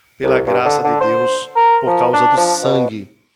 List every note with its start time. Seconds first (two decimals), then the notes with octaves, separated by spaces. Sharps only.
0.24 C2
0.47 G2
0.65 D3
0.84 D3
1.01 C5
1.56 A#4
1.87 F3
2.14 D4
2.37 F3
2.63 B2